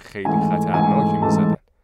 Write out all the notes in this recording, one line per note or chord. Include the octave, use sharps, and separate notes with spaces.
G#2 E3 A3 G#5
G#2 E3 A3 G#5
G#2 E3 A3 A4 A5